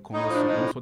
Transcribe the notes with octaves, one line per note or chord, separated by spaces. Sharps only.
A2 D#4
F3 D4
A2 D#4